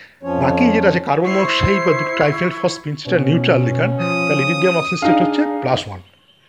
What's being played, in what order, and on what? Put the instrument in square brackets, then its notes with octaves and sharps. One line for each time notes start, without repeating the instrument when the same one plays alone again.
[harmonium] F2 F3 C#4 C#5
[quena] E4 [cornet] C5 [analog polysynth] C#6 [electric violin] C7
[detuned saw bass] B2 [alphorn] C#4
[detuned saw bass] F3 [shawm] D#6
[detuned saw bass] D4 [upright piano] D#4 F5 [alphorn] G#4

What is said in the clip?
বাকি যেটা আছে কার্বন মনোক্সাইড বা দুটো ট্রাইফিনাল ফসফিন, সেটা নিউট্রাল লিগান তাহলে ইরিডিয়াম অক্সিজেন স্টেট হচ্ছে প্লাস ওয়ান